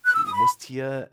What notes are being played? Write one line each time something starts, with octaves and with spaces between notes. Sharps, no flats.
F#6
E6
D#6
B5